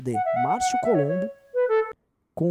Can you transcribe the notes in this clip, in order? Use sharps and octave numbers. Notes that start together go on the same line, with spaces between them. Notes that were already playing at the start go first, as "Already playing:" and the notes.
F#5
E5
F#5
F#5
F#5
F#5
E5
C#5
C#5
B4
A4